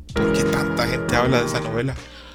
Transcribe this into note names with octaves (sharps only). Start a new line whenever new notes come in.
F#2 C#3 E3 G#3 A#4
D#2 D#3 G3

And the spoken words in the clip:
por qué tanta gente habla de esa novela